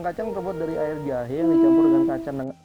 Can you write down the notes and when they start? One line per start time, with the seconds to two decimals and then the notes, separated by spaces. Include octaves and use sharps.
0.20 A#4
1.39 E4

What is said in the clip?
kacang terbuat dari air jahe yang dicampur dengan kacang dan,